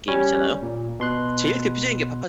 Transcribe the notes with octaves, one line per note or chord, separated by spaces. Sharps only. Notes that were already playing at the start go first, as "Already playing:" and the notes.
G3 C#4 C#5
A#2
B2 C6 F#6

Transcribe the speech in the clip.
게임 있잖아요. 제일 대표적인 게 파판